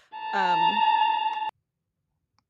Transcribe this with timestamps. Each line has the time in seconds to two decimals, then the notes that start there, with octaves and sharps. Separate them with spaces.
0.18 A5 A#5